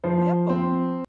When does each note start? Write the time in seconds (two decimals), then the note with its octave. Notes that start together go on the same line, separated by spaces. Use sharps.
0.04 F3 C5
0.49 C4